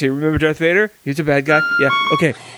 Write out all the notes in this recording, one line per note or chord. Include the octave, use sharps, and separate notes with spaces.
F6
C#6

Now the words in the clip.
here. Remember Darth Vader? He's a bad guy. Yeah. Okay.